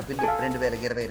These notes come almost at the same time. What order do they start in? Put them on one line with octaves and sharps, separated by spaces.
G#5 A4 F5